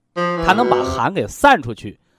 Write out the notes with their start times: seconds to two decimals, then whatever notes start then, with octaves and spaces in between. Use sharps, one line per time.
0.16 F3
0.37 E3
0.49 A2
0.59 B2
0.80 C3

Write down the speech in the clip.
它能把寒给散出去，